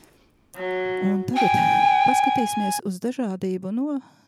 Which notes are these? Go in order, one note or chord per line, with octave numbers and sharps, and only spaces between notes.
F#3
G5 G#5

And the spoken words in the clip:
Un tagad paskatīsimies uz dažādību no